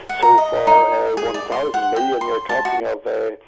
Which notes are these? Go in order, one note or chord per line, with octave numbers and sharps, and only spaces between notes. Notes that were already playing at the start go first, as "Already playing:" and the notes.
F#5
A#5
D#5
D#4
G#4
D5
C6
F#5
G5
C6
A5
F#4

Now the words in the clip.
So for uh, 1,000 million, you're talking of uh,